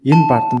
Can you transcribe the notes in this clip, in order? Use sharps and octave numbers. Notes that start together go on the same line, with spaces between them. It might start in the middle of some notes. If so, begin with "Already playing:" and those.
A5